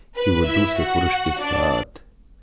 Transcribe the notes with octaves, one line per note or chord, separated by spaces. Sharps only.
B4
E4 E5
F#4 F#5
D4 D5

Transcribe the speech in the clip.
कि वो दूसरे पुरुष के साथ,